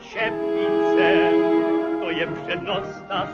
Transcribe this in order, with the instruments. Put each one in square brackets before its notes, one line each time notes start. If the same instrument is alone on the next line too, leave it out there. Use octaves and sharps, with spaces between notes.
[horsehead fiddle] E4 G#4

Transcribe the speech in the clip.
čepice, to je přednosta